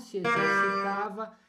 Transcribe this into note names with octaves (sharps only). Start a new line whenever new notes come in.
A#3
G3